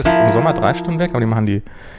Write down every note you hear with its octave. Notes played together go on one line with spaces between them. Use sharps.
F3 E4 A#4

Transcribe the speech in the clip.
ist im Sommer drei Stunden weg, aber die machen die,